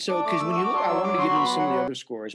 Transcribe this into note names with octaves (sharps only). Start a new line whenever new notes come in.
D4 D6
A3 D6
A3 E6
F#4 E6
D6
D4 C6
F#3 E6
F#3 D6
F#4 C6
B3 B5
F#3
F#5
F#3